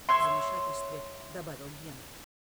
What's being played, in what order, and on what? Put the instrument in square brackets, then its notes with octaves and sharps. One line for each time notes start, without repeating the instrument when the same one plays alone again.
[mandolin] C#5 E5 C6